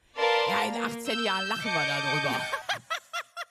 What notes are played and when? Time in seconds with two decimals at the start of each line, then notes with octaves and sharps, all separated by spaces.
0.17 A#4 B4 D5 F5 A5 C6
0.71 A#3
1.05 E6 G6
1.63 D#5 A5 D6 G6 C#7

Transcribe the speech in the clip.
Ja, in 18 Jahren lachen wir darüber.